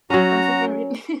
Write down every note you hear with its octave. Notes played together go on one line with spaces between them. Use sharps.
F#3 C#4 F#4 A#5